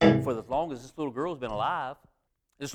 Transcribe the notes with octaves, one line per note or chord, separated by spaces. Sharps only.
C2 G#2 E3